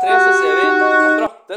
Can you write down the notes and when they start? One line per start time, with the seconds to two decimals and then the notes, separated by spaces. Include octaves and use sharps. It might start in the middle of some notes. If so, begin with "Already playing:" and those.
Already playing: F#5
0.09 F#4 G4
0.27 G4
0.46 G4
0.63 D#4
0.81 D#5
1.00 D#4